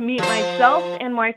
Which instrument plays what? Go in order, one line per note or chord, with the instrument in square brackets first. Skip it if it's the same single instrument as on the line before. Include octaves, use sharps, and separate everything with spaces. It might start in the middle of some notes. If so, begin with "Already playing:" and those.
[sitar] F3 C5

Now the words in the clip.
meet myself and my